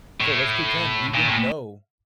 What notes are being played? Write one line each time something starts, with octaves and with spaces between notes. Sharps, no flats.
A2
A#2
A2